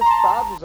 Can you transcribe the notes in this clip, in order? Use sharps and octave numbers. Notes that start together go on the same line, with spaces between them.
A5 A#5 C6